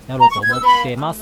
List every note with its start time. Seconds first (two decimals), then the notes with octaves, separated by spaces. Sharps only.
0.19 A#5
0.30 C#6
0.41 G#6
0.52 E6
0.64 B5